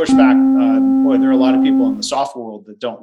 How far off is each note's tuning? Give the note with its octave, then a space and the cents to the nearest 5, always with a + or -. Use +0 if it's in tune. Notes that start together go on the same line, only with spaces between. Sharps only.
C4 +30